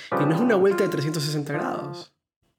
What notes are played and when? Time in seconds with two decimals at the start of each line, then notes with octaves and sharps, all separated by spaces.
0.12 C#3 F3 G3 C4 G4 B4
0.71 F4
1.54 F3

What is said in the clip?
y no es una vuelta de 360 grados,